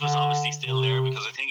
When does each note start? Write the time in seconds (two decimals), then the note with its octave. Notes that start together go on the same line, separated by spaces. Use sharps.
0.01 D3
0.65 C3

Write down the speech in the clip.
was obviously still there because I think